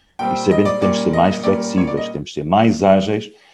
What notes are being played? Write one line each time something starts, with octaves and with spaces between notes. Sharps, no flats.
A#2 G3 C4 G5
D#5
D5
A#2 G3 A#3 C#4 D5
D#5
A#2 G3 A#3 C#4 D5
C#5
D5
D#5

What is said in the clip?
e sabendo que temos de ser mais flexíveis, que temos de ser mais ágeis,